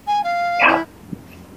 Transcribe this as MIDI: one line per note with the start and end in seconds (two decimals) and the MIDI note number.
0.07 0.21 80
0.24 0.66 77
0.67 0.81 64